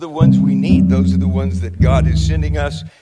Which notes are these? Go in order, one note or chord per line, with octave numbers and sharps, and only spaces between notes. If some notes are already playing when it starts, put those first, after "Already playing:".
C3 D#3 G3 C4
F2 F#3 G3 C4
C#2 F#2 D#3 E3